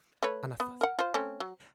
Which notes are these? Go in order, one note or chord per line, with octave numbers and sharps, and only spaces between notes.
A3 B4 C#5
B3
A#4 F#5
F4 C5
A3 C4 C#4
F#3